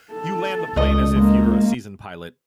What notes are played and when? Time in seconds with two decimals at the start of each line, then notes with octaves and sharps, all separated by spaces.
0.12 A4
0.76 C#2 A3 D#5
1.16 G#3 A#3